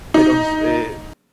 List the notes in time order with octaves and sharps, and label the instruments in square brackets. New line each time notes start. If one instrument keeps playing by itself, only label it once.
[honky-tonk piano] D#4